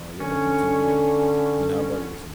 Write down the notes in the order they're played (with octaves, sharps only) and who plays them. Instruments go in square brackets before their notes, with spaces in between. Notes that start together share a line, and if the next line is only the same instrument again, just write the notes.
[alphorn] D3 [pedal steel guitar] C#4